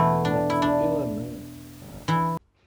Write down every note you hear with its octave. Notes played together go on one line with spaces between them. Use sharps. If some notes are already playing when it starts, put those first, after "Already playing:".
Already playing: E2 B2 E3 A3 E4
D4
E4
D4
E3 E4